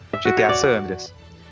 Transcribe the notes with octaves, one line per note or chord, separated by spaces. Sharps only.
E5
F#4
C#5
D5